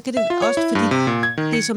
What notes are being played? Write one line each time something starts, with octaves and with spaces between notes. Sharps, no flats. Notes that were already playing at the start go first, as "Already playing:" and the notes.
E5
F4
C#5
E4
G2
C3
A#2
G#6
D#3
C#7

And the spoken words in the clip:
kan det også, fordi det er som